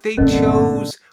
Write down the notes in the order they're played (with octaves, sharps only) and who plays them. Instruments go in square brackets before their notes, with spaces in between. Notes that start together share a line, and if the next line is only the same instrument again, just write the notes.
[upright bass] G2 A#2 [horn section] D3 [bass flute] C4 [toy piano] C#4 A#4 D#5